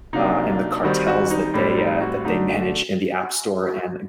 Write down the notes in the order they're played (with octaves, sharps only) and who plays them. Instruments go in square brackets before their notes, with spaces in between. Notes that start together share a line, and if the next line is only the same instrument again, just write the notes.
[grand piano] C3 F#3 A#3 D4 D#4
D#3 G3 C4 F#4
F#4
D#4
A2 G3 C4 D4
D#4
F#4
D3 A3 D4 D#4